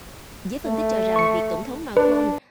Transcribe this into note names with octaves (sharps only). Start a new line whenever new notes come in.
A3
C#6 C#7
D4 B4